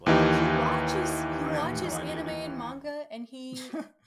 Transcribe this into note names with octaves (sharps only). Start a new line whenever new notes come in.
D#2 E3 D#4 G4